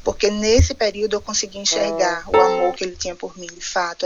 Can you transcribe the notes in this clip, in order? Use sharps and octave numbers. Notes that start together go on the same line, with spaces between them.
E3
C4 A4 A#5